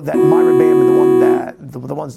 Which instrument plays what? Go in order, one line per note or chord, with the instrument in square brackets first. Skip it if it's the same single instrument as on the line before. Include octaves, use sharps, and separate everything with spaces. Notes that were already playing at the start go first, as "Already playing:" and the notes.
[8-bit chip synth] B3 E4 F#4